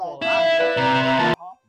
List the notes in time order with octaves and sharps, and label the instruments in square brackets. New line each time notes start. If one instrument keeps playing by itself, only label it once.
[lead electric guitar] E4 [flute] F5
[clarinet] B4 [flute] D5
[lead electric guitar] C3 [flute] A#5
[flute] E5
[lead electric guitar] D#3 A#3 [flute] F4 [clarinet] A5